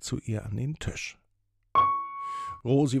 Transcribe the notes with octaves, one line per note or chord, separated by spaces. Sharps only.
C#6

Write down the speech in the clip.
zu ihr an den Tisch. Rosi